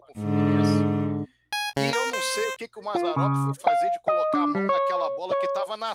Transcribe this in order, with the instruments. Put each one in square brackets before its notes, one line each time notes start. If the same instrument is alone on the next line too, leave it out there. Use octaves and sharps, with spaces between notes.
[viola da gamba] G#2 D3
[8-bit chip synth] G#5
C#3
A#4
C5
[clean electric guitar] F4
C#3
F5
D#5
D4
G3
C#5
C#5